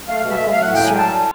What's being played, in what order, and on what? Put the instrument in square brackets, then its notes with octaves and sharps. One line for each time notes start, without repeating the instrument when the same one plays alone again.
[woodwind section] A3 F5
B2
E5
A3
A3 F5
F#5
A2
G5
F#3 G#5
G3 A5
G3